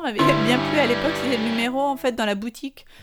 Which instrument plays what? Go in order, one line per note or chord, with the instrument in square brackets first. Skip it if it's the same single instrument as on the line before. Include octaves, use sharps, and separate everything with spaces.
[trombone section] G2 [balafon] D3 C6 [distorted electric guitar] G3 C#4 [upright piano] E4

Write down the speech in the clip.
m'avait bien plu à l'époque, c'était le numéro en fait dans la boutique